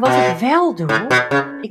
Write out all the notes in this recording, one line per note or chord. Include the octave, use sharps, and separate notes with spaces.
B2
A2
B2
C#3